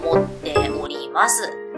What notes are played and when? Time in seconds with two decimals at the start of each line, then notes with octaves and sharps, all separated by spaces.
0.13 C3 G3
0.55 D2 G#2 G#4 E7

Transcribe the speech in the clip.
っております。